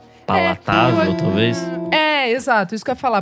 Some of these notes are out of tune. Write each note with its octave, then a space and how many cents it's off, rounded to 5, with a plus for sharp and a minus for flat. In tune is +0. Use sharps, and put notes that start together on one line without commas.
F3 +0 E4 +0